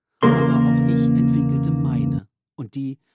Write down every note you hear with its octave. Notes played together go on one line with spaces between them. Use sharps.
E2 C#3 A#3 A#4 C6